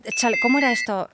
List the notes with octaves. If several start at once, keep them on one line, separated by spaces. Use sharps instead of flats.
E7
C7
B6